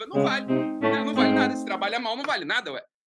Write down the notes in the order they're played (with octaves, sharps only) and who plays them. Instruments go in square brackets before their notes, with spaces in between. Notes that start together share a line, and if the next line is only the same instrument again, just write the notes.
[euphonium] C#3 [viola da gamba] G#3 C4
[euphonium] C3 [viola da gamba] C4 D#4
[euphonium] A2 [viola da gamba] A3 C#4
[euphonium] G#2 [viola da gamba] C4 D#4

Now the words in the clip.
Não vale. Não, não vale nada. Se trabalha mal, não vale nada, ué.